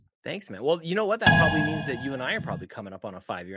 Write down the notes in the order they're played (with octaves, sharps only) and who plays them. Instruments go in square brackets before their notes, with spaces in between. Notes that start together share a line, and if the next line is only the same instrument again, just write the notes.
[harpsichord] G#5